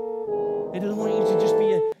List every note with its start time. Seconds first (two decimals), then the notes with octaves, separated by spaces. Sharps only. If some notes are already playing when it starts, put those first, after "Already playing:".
Already playing: A#3 A4
0.25 E2 C3 D#3 G#3 G#4
0.96 G#2 E3 G3 A#3 A4